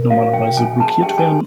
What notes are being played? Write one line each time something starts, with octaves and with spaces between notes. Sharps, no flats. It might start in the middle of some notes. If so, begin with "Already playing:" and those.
Already playing: A#4
F#4 F5
E5 G5
E5 G#5
G#4 A5
G4 G5
G#5
G4